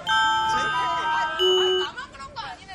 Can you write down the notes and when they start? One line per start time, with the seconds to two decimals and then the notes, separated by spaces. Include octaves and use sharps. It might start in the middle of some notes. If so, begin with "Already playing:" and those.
0.07 A5 E6 G6 G7
0.54 D#6 G6
0.74 B5
1.03 A#5
1.39 F#4 F#7